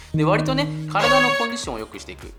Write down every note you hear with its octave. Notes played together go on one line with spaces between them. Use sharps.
D#3
C#5